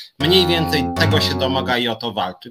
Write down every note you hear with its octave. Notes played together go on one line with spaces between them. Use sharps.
F2
F#2
G#2
F#2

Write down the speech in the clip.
mniej więcej tego się domaga i o to walczy.